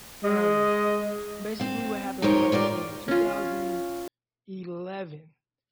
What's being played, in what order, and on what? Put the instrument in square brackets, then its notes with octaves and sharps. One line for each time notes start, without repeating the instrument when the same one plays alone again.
[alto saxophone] G#3 [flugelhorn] D#5
[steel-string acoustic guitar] C4 F5
D#4 G4 A#4 C5 C#5
F4 G4 A#4 D5
[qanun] C#4 F4